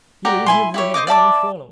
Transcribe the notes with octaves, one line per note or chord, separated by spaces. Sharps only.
F#4 G4 D5 A#5
E4 G#5 C6
E4 G4 C#5
C5 C#5 D#5 D6
D5 E5 A5 D6